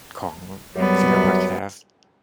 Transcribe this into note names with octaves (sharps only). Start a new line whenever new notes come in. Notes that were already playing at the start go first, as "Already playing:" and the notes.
F#2 F#3 G3 B3